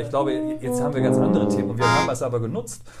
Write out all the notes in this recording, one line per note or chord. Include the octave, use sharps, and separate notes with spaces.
D#4
B3
G#2 C3
G2
F2 G#3 A#4 F5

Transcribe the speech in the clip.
ich glaube, jetzt haben wir ganz andere Themen und wir haben es aber genutzt,